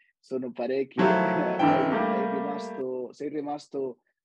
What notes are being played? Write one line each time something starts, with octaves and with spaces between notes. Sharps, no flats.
D#3 F3 F#3 A3 E4
G#1 D3 E3 D4 G5
G3 A3 A#3 G4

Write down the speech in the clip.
sono parecchie. hai, hai rimasto, sei rimasto